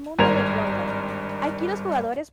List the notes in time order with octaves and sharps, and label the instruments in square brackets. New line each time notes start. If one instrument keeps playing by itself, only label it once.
[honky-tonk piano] G#1 G2 A#4 C5 G#6 F7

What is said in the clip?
mundo de Bloodline, Aquí los jugadores